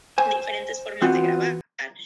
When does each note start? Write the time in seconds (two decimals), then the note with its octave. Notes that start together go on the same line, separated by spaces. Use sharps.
0.18 C5 G#5
1.02 E3 B3 C4 F4 F#4